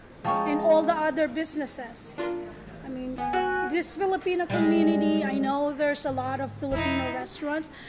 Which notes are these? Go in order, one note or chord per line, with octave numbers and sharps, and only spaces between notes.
F3 G#3 C#4 D#4 F5 G5 A5 C#6
D4 F4 A#4
B3 G#5
F#4
G3 G#3
G#2 D3
F2 C3 D#4 E4